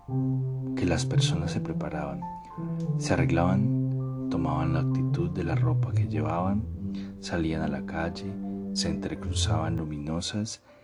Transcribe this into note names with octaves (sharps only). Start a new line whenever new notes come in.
C3
C3
D3
E3
E3
F3
E3
D3
C3
C3
D3
B2
G2
A2
A2
F2
E2
G2
F2
A2